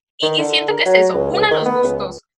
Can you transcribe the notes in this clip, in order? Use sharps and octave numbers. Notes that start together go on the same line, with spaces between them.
D#3
D3
A#4
F#3
C#2
C#2
D#3
B3
C#2